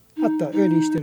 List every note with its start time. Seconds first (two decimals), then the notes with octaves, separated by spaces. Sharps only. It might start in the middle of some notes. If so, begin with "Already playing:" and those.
0.17 D#4
0.52 D#4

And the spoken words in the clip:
Hatta öyle işler